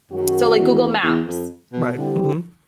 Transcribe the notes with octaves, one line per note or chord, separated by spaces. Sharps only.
F#2 D#3 G#3 C#4 F#4
E2
E2
F2
B2
D3 G3 C4 E4 G4